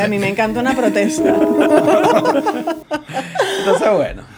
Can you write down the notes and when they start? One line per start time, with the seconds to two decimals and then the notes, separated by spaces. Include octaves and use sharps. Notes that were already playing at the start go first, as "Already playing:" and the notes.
0.48 D#4
1.18 E4 G4 G#4